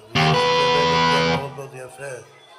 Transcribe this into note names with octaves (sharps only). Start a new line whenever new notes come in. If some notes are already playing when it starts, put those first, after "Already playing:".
D#2
E2 B4